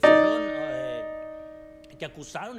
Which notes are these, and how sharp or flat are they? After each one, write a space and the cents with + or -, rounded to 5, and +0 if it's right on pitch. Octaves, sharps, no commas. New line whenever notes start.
D#4 +0 D5 +0